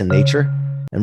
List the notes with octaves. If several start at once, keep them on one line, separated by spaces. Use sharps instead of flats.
C#3